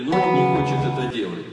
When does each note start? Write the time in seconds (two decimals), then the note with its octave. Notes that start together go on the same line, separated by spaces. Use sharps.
0.12 F#3 B3
0.34 C#3
0.56 C#2
0.77 C#2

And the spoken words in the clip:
но он не хочет это делать.